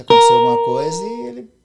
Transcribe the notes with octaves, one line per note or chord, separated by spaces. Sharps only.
A#4